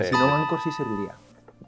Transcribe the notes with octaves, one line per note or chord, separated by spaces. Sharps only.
A5 B5 D#6 A6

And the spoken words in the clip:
Sí, si no, sí, sí. Anchor sí serviría.